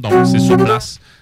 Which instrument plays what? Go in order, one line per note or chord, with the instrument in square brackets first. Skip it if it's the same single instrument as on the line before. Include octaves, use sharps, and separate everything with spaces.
[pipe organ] B2 F#3 C4 [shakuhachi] F#4
[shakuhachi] F#4
G4
A4